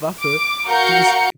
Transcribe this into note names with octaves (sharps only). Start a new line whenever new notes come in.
D6
F#4 A#4 F5 G6 C#7